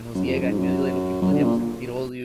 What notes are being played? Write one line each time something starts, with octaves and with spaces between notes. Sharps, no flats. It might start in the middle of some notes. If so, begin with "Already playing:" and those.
F#2
F2
F#2
G#2
F#2
F#2
D3
A#2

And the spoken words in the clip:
nos ciega, en medio de lo que podríamos sentir odio